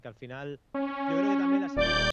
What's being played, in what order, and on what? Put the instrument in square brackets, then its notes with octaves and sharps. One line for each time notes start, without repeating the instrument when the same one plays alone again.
[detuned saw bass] C#4
[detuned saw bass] D#1 [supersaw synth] D5 D6 G6